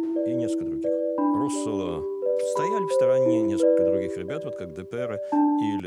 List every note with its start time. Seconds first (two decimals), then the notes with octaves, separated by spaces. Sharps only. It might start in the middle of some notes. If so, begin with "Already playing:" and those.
Already playing: E4
0.15 B4 D5
0.50 E4
0.84 B4 D5
1.18 D4 B5
1.53 G4 D5
1.87 G4
2.22 B4 D5
2.56 G4 B5
2.91 C5
3.26 E4
3.60 B4 D5
3.94 G4
4.28 D5
4.64 G4
4.98 D5
5.32 D4 A5